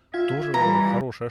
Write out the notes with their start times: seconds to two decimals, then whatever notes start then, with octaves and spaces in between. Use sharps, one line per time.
0.14 F4 E5 F5 G#6
0.54 E3 G3 A#5